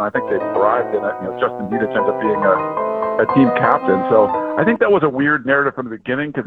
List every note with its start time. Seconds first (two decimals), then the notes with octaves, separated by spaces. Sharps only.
0.15 A2 B4
0.27 C5
0.40 D#4 D#5
0.54 F#4 F#5
1.20 B2
1.72 C3 G4 G5
1.98 B4 B5
2.24 D#3 B4 B5
2.35 B5
2.41 C5 C6
2.55 C6
2.59 D#5 D#6
2.77 A3 C5 C6
3.02 C5 C6
3.29 B3 C5 C6
3.46 D#5 D#6
3.64 C5 C6
3.82 C4
4.29 A5
4.34 D#4 B4 B5